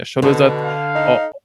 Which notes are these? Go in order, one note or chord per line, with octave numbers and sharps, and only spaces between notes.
B2 D3 D#4 C5
F5
D#4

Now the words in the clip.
a sorozat. A,